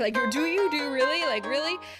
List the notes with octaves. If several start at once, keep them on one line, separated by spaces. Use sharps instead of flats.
C3 C5
C3 B4
C3 A#4
C3 B4
C3 C5
C3 C5
D#3 C#5
G#3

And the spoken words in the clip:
Like, do you? Do you really? Like, really?